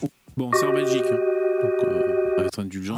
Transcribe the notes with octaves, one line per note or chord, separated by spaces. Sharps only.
F#4 G4 D#5